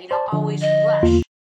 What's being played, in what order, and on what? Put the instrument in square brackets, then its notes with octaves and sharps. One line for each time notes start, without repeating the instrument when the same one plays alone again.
[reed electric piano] C5 D5 A5
D3 F3
[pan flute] D#5
[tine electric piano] E2 A#3 F4